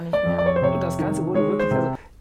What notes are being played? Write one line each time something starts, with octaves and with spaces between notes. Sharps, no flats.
D5
F2
D5
C#5
C5
C3 C#5
D#3
G#3 C#5
C5
C3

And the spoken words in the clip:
nicht mehr. Und das Ganze wurde wirklich, also